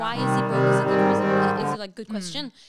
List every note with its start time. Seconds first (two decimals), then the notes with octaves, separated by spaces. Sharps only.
0.11 C3 D#3 G3
0.47 C3 D#3 G3
0.83 G#2 D#3 G3 C4
1.18 G#2 D#3 G3 C4
1.53 D3 F3